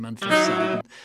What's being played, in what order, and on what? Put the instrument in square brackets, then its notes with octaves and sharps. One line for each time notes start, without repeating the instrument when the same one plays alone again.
[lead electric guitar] G3
[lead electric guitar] F#3 [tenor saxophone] D#4
[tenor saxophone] E4
E4